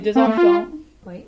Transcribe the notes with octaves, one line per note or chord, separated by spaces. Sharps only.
C4
A3
F4